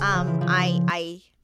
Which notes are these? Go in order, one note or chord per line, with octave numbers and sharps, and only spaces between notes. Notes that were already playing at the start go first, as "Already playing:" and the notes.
Already playing: C#3
F3
E3
F3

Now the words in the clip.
Um, I I